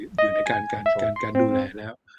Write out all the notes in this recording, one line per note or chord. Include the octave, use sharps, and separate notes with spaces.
D#5
G#5
E5
C6
C4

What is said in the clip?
อยู่ในการการการการดูแลแล้ว